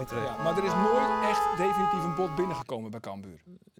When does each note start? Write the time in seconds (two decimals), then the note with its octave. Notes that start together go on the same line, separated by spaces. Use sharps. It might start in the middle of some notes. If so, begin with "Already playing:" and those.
Already playing: G#4
0.09 C#5
0.24 A3
0.38 C#5
0.56 A4
0.66 G#4 B4
0.96 B4
1.10 G#4
1.24 A4
1.52 G#4
1.94 C#4
2.37 E4